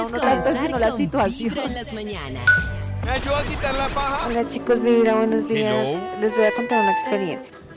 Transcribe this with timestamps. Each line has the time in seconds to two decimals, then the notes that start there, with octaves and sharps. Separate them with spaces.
0.22 C3 E3 B3 C5
2.47 F#6
4.42 A1
4.65 B2
5.29 A#1
5.93 F#4
6.30 B4
6.70 A5
7.06 C4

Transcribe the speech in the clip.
a uno tanto, sino la situación. Vibra en las mañanas. ¿Me ayuda a quitar la faja? Hola chicos, Vibra, buenos días. Hello. Les voy a contar una experiencia.